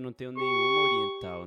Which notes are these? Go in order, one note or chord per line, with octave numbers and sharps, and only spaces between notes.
G4 C#6